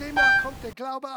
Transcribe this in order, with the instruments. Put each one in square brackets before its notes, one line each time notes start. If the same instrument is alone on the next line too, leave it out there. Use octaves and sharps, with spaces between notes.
[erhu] G5